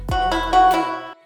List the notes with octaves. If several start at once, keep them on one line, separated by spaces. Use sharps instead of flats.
F#4
E4
F#4
E4